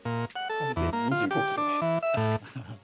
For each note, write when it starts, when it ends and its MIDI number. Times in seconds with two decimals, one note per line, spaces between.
0.05 0.25 46
0.36 0.48 78
0.49 0.72 69
0.76 0.90 40
0.93 1.08 58
1.11 1.25 65
1.31 1.56 67
1.58 1.81 62
1.82 1.98 52
2.03 2.16 76
2.17 2.36 45